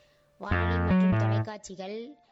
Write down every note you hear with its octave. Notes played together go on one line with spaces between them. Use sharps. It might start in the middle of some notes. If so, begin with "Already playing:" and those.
F2
F#3
A2